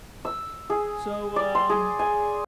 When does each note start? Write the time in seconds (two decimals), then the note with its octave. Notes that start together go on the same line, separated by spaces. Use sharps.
0.25 E6
0.70 G#4
1.36 D5
1.55 C6
1.70 G#4
1.99 G#5